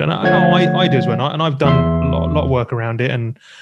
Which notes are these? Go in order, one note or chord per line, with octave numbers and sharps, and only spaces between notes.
D3 F3 A3 C#5 F#5 G#6
E2 E5 C6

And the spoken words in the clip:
And I know I, I do as well. And I've done a lot, lot of work around it and